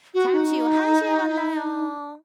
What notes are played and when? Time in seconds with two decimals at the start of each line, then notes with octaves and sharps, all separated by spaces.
0.14 F#4
0.33 D#4